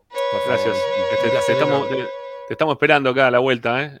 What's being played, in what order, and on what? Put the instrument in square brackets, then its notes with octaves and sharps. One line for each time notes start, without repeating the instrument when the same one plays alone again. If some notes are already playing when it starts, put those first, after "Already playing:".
[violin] B4 C#5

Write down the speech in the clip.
Por favor, Gracias. Este, te, estamos, enorme. te, te estamos esperando acá a la vuelta, ¿eh?